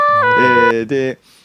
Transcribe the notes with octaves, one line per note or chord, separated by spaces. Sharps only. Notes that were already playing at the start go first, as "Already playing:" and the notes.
Already playing: D5
B4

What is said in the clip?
なるほどえーで,、